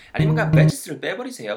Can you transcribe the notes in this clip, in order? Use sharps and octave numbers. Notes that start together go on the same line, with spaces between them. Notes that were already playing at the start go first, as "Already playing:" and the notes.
D#3
D#3